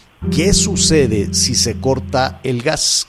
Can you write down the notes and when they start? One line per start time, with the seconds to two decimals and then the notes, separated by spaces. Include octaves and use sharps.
0.22 F2 D3 F3 G3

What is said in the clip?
¿Qué sucede si se corta el gas?